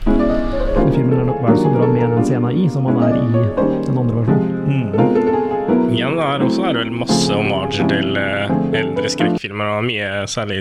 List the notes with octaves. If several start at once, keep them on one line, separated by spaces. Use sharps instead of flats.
B2 G#3 C#4 E4
D5
D#5
C#5
C5
C#5
E3 G3 A#3 C#4 F4 C5
A#4
A4
G#4
D#3 F#3 A#3 D4 F4 G4
G#4
A#4
A4
A#4
B2 G3 A#3 D4 F4
B2 G#3 C#4 E4
D#5
D5
C#5
D#3 G3 A#3 C#4 C5
C3 F3 G#3
A4
B2 G#3 C4 F4 A#4
A4
A4
G#4
G#4
B2 F#3 B3 E4 A#4
F#3 A3 C4 E4
C#3 F3 A3 C4 F4 G#4
G#4
G4
G#4
C3 F3 G#3 C#4 E4
D3 F3 A3 C4 G#4
A4
B4
F3 A3 D4 F4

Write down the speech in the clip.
Men filmen er nok vel så bra med den scenen i som han er i den andre versjonen. Mm. Igjen er også er det vel masse homager til eh, eldre skrekkfilmer, og mye særlig